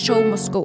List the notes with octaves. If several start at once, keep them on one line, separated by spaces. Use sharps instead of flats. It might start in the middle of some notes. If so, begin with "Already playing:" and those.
Already playing: E2 C#3 F#3 A#3
A4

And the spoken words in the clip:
show must go